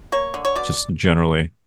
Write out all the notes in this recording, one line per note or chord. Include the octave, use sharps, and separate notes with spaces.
A#3 C#5
D3
C#5
B2 D5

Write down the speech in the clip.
just generally.